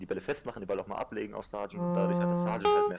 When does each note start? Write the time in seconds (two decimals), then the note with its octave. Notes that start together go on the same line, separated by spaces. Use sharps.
1.74 F3
2.65 G#4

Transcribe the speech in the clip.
die Bälle festmachen, den Ball auch mal ablegen auf Sargent und dadurch hatte Sargent halt mehr